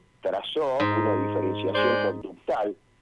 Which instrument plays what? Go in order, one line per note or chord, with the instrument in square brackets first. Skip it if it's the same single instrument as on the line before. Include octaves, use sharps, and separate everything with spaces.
[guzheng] G#2
[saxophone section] G#3 C5 D5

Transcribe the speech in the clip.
trazó una diferenciación conductal